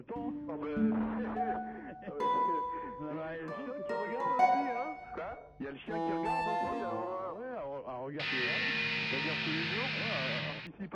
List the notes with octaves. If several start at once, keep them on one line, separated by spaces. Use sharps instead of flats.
D4
A3
F#5
B4
D5
A#4
B4
F#5
E3
A5
F4
A#3
A2
D#3 A3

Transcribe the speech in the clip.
le temps. Ah ben... Ah, bah, il y a le chien qui regarde aussi, hein. Quoi Il y a le chien qui regarde aussi. Oh, Ouais, on, on regarde tous les jours. Il regarde tous les jours. Ah ouais, euh, Participe